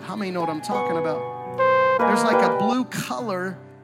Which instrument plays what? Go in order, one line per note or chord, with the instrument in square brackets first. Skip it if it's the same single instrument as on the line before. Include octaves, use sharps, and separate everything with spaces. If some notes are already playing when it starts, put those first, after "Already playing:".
[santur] G#5
B3 C#6
[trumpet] C5
[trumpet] A#3 [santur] B4 D#5 G#5
[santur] G3 B4 G5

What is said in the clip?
How many know what I'm talking about? There's like a blue color